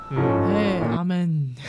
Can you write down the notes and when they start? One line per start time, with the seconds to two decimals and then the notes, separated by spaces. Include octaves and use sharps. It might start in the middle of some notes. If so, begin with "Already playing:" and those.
Already playing: E6
0.16 G#2 F3 A3 C#4
0.81 A#2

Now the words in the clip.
嗯，哎、欸，阿门。